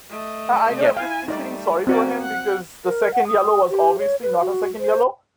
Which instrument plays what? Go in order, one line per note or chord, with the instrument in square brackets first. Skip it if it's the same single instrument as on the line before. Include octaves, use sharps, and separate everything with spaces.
[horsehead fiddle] A3 D#5
[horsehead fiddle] E4 G#5 [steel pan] F5
[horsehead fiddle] G3 A3 [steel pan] D#4 D5
[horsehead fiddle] A#3 C#4 [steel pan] C4 F#4 D5
[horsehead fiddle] F#5
[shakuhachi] A#4
F#5
D#6
G4
C#5
B4
F#4
C5